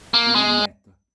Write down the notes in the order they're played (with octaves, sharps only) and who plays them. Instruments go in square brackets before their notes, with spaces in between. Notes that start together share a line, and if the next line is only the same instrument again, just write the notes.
[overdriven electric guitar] A#3
G#3